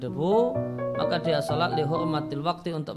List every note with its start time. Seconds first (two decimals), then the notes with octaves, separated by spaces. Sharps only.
0.08 F#3
0.32 E5
0.55 B2 D5
0.78 C#5
0.95 C#5
1.02 A#3 D5
1.25 E5
1.49 B2 F#5
1.72 G5
1.95 D#4 C6